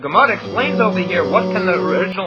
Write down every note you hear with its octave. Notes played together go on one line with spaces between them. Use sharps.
A1
B3
G2
F#3
A1
B3
G2
F#3
A2
F#4
F#3
B3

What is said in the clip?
Gemara explains over here what can the original